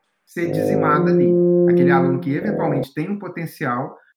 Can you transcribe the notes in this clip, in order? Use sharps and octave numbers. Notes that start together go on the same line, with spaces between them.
G#1
F3
D#1